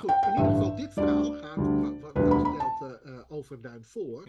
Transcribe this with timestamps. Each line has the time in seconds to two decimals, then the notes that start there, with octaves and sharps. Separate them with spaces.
0.09 G5
0.23 G5
0.37 A1 G2 D3 E5
0.97 D2 D3 G3 D5
1.57 D2 D3 G3
2.16 E1 D2 D3 G3 B4
2.31 B5
2.45 B5
2.60 A5